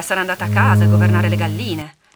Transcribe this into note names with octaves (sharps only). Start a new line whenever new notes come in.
G#2